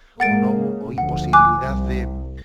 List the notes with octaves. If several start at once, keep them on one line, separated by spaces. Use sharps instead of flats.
G#2 G#3 A#3 F#5 A6 D7
C#3
D2 F3 F#5
G#5 D6 F#6
C2